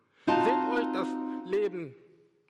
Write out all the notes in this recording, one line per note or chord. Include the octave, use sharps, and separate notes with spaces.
C4 D#4 F4 F#4 A5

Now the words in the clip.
Seht euch das Leben